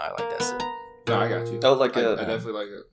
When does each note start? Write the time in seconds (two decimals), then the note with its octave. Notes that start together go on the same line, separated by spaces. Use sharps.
0.18 A#3
0.40 B3
0.60 A#5
1.07 A#2